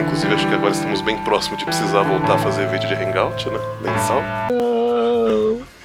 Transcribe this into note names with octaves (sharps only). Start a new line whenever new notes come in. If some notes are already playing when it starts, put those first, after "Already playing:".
Already playing: D3 E3
G5
G3
E3
G3
A5
E3 G5
E3
E3
D3 A5
A2 A5
E5
C5
C5
A2
G2 E5